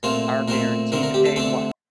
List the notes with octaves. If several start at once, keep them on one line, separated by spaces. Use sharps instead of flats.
A#2 A3 C4 F4
A#2 A3 C4 A#4
D3 A3 C4 A#4
A#4
G4
A4
D3 A3 C4 A4